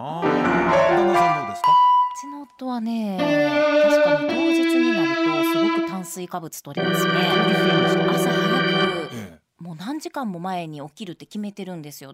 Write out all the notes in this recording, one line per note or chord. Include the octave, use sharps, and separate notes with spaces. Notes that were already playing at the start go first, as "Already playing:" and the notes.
D3 B3 D#4 G4
A#1 F#2 A#2 F#6 D7
C#5 D5 E5 A5 A#5 C6
F4 F#5 G5
F5 G5 B5 D6 B6 D7
B5
D4
E4
E3 F#3 F#4 G4 D5 G6